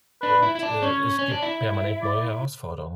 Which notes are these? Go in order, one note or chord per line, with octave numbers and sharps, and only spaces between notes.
D4 B4
E4
E4
D4
C#4 C#5
C#4
D4
E4
D5